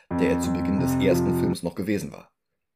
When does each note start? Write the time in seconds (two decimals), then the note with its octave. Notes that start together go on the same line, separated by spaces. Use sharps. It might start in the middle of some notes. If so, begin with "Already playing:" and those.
0.11 F2
0.44 F2
0.78 C3
1.11 F3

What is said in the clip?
der er zu Beginn des ersten Films noch gewesen war.